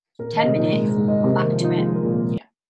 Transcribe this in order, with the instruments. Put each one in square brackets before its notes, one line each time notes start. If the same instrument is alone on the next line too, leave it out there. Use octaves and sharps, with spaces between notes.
[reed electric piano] A#2 [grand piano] A#4
[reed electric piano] D#3 [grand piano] D#5
[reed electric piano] C3
[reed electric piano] A#2 [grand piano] D#4
[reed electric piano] G#2 [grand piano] G#3
[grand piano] A#4
[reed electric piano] G#2
[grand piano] D#5
[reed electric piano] C3 [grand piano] A#4
[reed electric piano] D#3 [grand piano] A#3
[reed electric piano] F3
[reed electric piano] D#4 [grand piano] F4
[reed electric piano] G#3 [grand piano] A#3
[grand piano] A#4
[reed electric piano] A#2
[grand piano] A#3